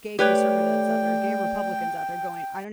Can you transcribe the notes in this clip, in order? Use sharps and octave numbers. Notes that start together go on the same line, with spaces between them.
A3 G4 B4 C#5 D5 G5